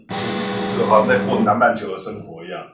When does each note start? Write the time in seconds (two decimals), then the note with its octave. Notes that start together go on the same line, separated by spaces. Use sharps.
0.11 A2 G3 G#4 B4 G5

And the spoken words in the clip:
就是就就好像在过南半球的生活一样。